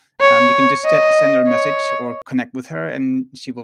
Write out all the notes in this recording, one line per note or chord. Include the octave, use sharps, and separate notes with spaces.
C#5
D#5
C#5